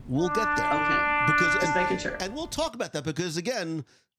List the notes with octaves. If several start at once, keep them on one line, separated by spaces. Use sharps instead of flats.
D4